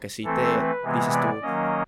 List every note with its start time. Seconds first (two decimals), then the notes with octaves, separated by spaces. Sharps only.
0.24 E3 A3 C4 A4
0.54 B4
0.83 C3 E3 G#3 B3
1.13 D5
1.42 D#3 F#3 A#3 C#4 D#5